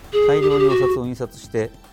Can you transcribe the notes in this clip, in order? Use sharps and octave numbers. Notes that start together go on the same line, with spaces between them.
G#4
G4
G#4
G4
F#4